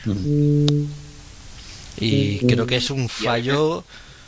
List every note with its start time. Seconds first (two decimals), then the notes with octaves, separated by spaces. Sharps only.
0.24 D3
2.11 C#3
2.42 B2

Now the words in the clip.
mm. Y creo que es un fallo